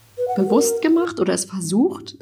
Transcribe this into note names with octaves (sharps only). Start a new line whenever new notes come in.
B4
F#5
F#4
A#4